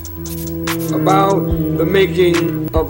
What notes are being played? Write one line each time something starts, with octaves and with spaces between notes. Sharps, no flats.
E3
D#3
E3
D#3
E3
D#3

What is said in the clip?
about the making of